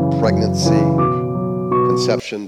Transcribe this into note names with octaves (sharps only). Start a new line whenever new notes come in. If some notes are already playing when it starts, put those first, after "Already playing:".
Already playing: F#2 C#3 E3
F#2
C#3 E3
B2 D6
F#3
B2 C#6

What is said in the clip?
pregnancy, conception,